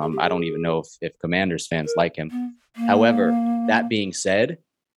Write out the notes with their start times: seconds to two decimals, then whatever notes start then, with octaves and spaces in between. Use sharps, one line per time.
0.02 G#4
0.11 G4
0.23 G#4
1.85 A#4
2.31 B3
2.76 A#3